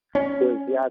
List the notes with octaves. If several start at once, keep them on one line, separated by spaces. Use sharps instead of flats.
C#4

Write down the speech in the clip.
pues ya